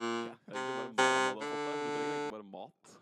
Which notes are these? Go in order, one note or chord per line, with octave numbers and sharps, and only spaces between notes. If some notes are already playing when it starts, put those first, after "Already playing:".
Already playing: A#2
C3
C3
D3